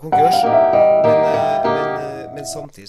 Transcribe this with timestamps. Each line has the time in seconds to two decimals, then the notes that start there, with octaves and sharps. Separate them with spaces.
0.12 G3 F#5
0.33 F5
0.43 A#3 D#4 G4
0.53 E5
0.73 G3 D#5
1.04 A#3 D#4 G4
1.34 G3
1.64 A#3 D#4 G4